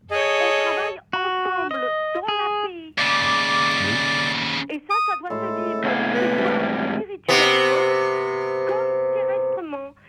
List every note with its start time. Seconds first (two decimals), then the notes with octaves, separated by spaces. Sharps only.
0.11 G#4 A4 C#5 D#5
1.13 F#4
1.71 D#5
2.28 G#4
2.98 D#2 C#3 D5 D6
4.90 D#6
5.30 A2 G#3 A4 C6
5.84 C3 B3 F5
6.15 B4
6.38 E2 G#2 C3 G3
7.29 C3 B3